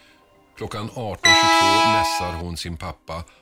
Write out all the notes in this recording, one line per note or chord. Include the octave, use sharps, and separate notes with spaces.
E4 G#5 B6